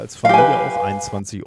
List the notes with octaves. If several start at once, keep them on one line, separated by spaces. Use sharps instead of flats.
G4 B4 F5 G#5